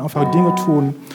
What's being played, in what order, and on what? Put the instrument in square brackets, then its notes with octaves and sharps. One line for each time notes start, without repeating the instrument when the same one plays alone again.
[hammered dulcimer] D#3 B3 D#4 [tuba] F#3 [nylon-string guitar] F#4